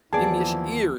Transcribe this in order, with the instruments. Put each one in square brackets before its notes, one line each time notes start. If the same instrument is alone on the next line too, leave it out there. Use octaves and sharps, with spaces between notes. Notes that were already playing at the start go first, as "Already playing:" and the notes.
[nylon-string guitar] D#2 B3 [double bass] E3 F3 [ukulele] G#4 D5 [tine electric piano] A5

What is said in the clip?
אם יש עיר